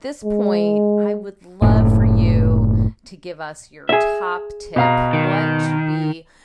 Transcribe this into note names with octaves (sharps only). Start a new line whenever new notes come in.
G#3
F#1 A2
G#4 E5
B2 F5 A#5
D#3